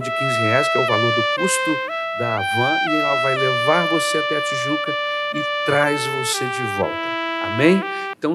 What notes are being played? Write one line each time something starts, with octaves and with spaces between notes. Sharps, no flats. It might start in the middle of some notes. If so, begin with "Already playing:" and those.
Already playing: E5
D5
C5
E5
G5
E5
D5
D5
D5
A4
G4
E4
G4